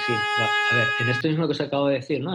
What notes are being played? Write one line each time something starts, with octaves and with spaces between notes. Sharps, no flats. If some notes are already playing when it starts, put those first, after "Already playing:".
Already playing: G#4